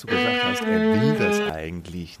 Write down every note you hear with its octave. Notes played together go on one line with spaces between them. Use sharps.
B3
A3
G#3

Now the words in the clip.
du gesagt hast, er will das eigentlich